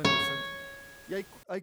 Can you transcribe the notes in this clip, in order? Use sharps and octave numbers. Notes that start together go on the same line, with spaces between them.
C#5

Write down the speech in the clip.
en el centro. Y hay, hay